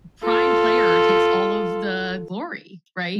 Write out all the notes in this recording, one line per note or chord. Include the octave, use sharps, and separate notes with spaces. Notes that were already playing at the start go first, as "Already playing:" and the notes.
F4 A4